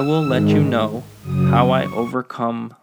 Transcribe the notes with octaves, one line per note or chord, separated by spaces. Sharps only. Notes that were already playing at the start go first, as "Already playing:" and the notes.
Already playing: E6
G#2 D#3 G#3
F#2 C#3 F#3 D#6
C#6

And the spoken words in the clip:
will let you know how I overcome